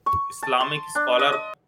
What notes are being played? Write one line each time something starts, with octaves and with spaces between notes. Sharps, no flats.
C#6
A5
C6
D4
D#5
D#5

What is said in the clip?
इस्लामिक स्कॉलर